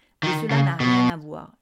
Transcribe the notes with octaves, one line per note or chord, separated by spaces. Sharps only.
D#3
C#3
B2